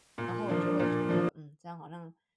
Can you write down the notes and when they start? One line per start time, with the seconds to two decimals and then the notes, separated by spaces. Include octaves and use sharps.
0.18 A#2
0.48 F3 A#3 D4
0.79 A#2
1.09 F3 A#3 D4